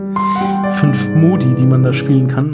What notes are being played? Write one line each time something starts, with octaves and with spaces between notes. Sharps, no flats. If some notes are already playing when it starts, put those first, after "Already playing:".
Already playing: G3
C6
F#5
G3 G5
D5
G#2
E3
C#3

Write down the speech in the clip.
fünf Modi, die man da spielen kann.